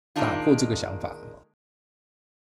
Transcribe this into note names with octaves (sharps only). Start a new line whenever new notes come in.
D#3 G#3 A#3 D4 D#4 F4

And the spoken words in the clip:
打破这个想法了吗？